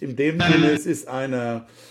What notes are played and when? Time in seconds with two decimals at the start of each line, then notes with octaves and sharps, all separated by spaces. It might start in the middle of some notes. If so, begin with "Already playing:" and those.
0.40 F3
0.48 E3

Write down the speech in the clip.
In dem Sinne, es ist eine